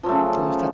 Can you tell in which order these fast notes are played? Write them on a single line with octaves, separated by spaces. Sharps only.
F3 F#3 A3 C#3